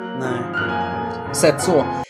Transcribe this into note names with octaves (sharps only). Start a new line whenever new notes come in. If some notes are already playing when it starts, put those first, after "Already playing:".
Already playing: F#3 A#3 F#6
G#1 G#2 F3
F6
F#2 F3 A#3 F#6
G#5
G#5
B1 B2 A#3
F1 D#2 C#3
F#1 F2 F3 B3 F#5
F#5
G#5